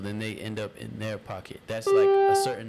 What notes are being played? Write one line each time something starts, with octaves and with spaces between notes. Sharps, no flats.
G4